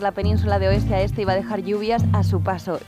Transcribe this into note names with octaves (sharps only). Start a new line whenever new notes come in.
F2 A2
A#1 A2 C#3
A#2
G2 A#2 E3 A3